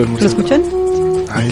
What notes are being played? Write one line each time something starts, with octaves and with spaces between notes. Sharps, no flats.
F4
F#4